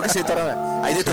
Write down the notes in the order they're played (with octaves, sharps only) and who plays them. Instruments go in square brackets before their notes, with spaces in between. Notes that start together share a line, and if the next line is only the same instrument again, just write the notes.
[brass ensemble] A2 E3 G3 G#3
D2 E5 F5 A5